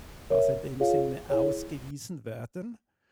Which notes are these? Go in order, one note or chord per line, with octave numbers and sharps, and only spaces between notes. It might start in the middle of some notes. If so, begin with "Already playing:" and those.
A#4 C#5 E5
F4 G#4 C#5 F5
E4 G#4 C#5